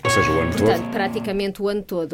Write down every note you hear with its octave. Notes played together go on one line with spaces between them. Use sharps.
A#2 C4 C#5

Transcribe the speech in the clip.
Ou seja, o ano Portanto, todo. praticamente o ano todo.